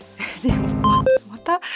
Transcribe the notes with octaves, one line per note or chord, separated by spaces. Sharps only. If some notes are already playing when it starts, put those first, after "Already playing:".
G#1 C#2 C4
C6
C5